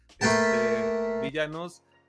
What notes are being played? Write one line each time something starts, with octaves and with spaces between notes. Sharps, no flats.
A3 A#3 B4 G5 A5